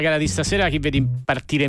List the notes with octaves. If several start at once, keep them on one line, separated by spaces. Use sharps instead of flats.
F#2
F#1
B2